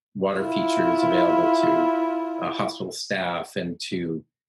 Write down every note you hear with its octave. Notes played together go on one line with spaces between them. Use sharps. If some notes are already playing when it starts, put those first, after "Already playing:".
E4 F4